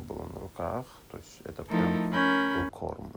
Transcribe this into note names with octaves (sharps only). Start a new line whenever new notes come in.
F3 A3 D#4 E4 A4 A#4
C#4 A#4 B5 G6